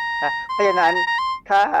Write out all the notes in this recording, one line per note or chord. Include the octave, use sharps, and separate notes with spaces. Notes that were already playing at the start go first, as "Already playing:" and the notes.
Already playing: A#5
C6
A#5
A#5
A#5
C6